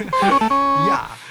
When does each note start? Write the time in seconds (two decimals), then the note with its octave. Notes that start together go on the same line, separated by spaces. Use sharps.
0.13 C5
0.22 G3
0.32 C#4
0.41 A3
0.50 C#4